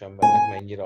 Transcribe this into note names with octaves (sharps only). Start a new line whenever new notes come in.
G#5